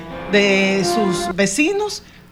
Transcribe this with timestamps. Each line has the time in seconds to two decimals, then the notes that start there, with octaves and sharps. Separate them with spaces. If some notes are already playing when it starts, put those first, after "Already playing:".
Already playing: E3
0.11 C4
0.33 E3
0.56 G2
0.78 G3 F4
1.02 G2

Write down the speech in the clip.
de sus vecinos,